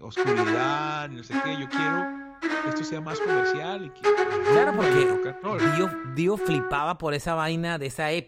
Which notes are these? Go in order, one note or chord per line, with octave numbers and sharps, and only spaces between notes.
F#4
G#4
F#4
E4
C#4
C#4
E4
D#4
A4
G#4
F#4
G#4
F#4
G#4
G#4
F#4
E4
F#4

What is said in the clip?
oscuridad, ni no sé qué. Yo quiero que esto sea más comercial y que la rumba claro, porque y el rock and roll. Dio, flipaba por esa vaina de esa